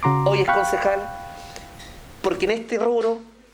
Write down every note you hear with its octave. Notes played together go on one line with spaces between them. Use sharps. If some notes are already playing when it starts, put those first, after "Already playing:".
C#3 F#4 A#5 C6 D6
F5 G5 B5 C#6 F#6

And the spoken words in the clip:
hoy es concejal, porque en este rubro